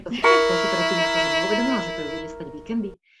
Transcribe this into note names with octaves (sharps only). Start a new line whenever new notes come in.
E4 A#4 C#6